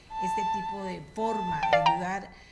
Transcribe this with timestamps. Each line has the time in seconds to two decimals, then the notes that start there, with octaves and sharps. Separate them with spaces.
0.12 A5
1.19 A5
1.63 G5
1.73 D5 F5
1.86 G5 A#5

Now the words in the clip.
este tipo de forma de ayudar